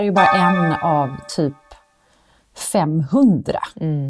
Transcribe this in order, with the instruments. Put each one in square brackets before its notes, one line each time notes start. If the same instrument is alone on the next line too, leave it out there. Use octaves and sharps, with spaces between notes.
[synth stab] D5 G5 A5 C#6 D#6 A6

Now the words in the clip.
är ju bara en av typ 500